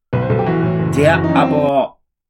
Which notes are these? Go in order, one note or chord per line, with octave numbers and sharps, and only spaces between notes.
B1 B4
C5
B1 A4
G4
E3 F#4
A2
F#1
F#1
E3 F#4
D#4
F#2
C4